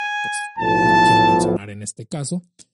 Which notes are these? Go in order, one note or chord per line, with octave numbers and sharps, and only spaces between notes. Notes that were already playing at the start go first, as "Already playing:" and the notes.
Already playing: G#5
B1 A2 F3 A5